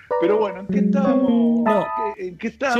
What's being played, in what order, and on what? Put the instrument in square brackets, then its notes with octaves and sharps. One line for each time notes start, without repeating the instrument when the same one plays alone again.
[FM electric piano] B4 D5 A#5
F#3 G#3
B3 C4 C#5
A#3
E5 A5 B5 D#6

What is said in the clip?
Pero bueno, ¿en qué estábamos? No. ¿Qué- ¿En qué estábamos?